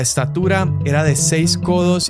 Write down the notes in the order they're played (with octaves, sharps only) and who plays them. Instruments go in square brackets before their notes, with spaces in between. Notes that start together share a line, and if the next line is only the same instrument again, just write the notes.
[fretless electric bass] D3
G2 E3
D3
G2
E3
D3
D3
D3 E3
G2 F3
F3
G2 G3
F3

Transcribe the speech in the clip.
estatura era de seis codos